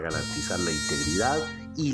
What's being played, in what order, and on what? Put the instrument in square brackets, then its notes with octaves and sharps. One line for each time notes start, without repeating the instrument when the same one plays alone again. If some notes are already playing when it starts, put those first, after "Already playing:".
[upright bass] A2 [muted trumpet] A#4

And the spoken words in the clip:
garantizar la integridad y